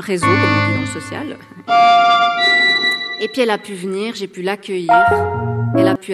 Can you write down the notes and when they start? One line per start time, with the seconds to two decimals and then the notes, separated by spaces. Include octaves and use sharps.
0.23 G#2 C4 D4 C#6
1.69 F5 D6
2.39 B6
4.89 F5 A#5 F6
5.08 F#2 G#4
5.34 A#2
5.74 C#4 E4 C#5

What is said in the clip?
réseau, comme on dit dans le social. Et puis elle a pu venir, j'ai pu l'accueillir. Elle a pu